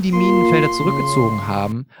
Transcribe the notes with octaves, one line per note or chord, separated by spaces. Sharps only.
A#3 F4 C6
C#3